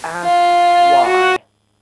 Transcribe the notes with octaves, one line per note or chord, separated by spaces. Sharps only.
F4
F#4